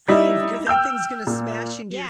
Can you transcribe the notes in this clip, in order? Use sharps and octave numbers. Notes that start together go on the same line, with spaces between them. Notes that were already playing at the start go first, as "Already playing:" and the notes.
G3 D#4 E4
G5 E6 F6 G6
A#2